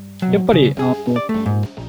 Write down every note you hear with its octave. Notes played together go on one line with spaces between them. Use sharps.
F#3
C#3
G#4
D5
A3
G#2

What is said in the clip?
やっぱり、あの、